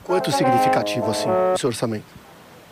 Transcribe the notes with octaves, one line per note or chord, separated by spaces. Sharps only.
A3 C#4
C4
F#3 C#4
C4
G#2
G#2
A3
F#3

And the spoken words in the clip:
Quanto significativo assim o seu orçamento?